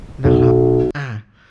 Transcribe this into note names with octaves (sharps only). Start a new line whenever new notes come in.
B1